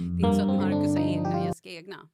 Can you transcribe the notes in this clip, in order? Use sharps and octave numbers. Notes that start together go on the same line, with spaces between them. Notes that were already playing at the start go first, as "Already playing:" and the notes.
Already playing: F2
G2 A#3
C4
D3
D4
F3 D#4
G4
F4